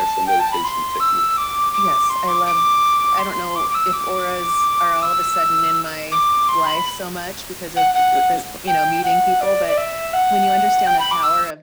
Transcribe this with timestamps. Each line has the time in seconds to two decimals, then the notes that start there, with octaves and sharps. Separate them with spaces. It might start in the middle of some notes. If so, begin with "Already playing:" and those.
Already playing: A5
0.26 G5
0.39 A5
0.51 B5
0.64 C6
0.99 E6
1.37 D6
1.72 D6
2.09 C6
2.27 D6
2.46 D6
3.18 C6
3.55 D6
3.70 D6
3.74 E6
3.92 D6
5.02 E6
6.11 D6
6.48 C6
6.65 B5
7.76 F#5
7.94 F#5
8.67 G5
9.03 F#5
9.40 D5
9.67 D5
9.77 E5
10.13 F#5
10.86 G5
10.99 B5
11.11 D6
11.23 E6